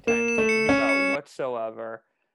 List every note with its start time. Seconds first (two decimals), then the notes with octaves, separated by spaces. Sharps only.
0.07 A#3 E7
0.28 E7
0.38 A3
0.49 C#7
0.69 C#4 C#7
0.89 C#7